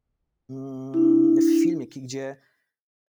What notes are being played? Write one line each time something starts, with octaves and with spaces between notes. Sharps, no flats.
D4 E4